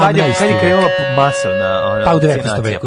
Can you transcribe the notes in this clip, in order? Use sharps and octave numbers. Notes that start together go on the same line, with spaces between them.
C#5 F#5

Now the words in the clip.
Kad je, kad je krenula masovna ona, Pa u 19. vakcinacija? veku.